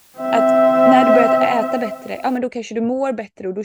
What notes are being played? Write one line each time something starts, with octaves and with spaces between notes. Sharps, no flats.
C4 E5